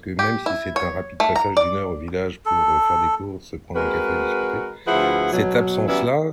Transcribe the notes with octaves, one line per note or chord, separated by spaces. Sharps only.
G4
E4
C#5
A3
A#5
D5
A4
G#3 C4 F#4 A#4 B4
D2 F3 E4 G#4 B4 F#5
B2 F#3
E3 F#3 G3 B3 C#4 E4